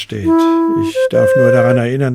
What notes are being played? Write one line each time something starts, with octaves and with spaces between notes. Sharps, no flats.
E4
C5
C5